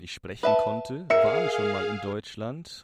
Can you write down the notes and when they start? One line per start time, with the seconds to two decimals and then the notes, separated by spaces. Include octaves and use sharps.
0.43 B4 E5 A5
1.10 G#4 A#4 E5 F5 E6 C#7